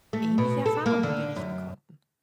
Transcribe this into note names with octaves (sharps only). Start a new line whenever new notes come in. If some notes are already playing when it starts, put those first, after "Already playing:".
A3
B2
A4
A#3
D3
F#2